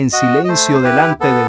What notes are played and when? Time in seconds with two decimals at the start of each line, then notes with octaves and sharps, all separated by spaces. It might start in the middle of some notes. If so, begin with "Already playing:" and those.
0.13 F#4 D#5
0.44 D#5
0.48 A3 C5
0.74 C5
0.84 E4 G4 B4
1.20 B3 A4